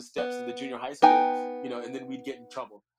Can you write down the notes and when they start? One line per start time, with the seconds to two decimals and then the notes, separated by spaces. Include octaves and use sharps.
0.18 B3
1.02 B3 D#4 G5 G#5 A#5